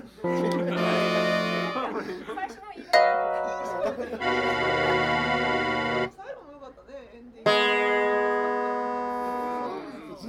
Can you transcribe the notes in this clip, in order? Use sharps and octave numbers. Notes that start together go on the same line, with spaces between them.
C2 F3 C4 B5
F2 A3 D#4 F4 F#4 D5 D#5
F#3 B4 D#5 F5 F6
D#2 B2 F#4 F5 B5
G#3 B3